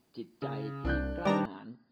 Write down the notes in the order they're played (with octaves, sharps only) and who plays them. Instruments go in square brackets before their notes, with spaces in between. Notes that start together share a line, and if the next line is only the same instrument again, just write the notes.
[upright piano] C#3
[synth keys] C2 [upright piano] D4 F#6 G6
[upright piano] D#3 B4 [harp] G3 D4 [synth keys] D5 A#5